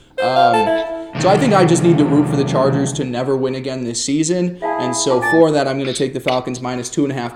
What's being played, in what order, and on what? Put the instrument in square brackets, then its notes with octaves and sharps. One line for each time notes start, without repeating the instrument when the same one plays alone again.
[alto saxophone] C5
F5
A5
E4
[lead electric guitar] C2 D#3
[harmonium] E4 G#4 [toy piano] E5 F5 A5
[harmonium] A#2 [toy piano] F4 A5 D6
[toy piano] G#5 [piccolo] A6